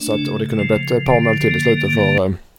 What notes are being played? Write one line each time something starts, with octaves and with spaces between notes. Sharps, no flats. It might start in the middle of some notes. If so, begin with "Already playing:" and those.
Already playing: A3 D4
C#3
F3
D3
A#3
D3